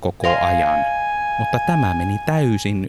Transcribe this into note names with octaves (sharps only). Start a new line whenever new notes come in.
D#5 F5 G#5 C6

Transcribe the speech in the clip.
koko ajan. Mutta tämä meni täysin